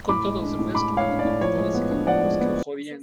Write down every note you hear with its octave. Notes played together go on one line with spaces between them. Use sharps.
A2 B5 D6
G#3
D4
A2
A2 B5 D6
G#3
C#5 F5
D4
D5
A2
F3 C#5
G#3
B3
D4
F3 D5 F#5
G#3
B3